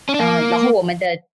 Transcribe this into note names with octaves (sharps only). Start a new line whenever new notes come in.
C#4
D4
A#3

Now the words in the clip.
呃，然后我们的。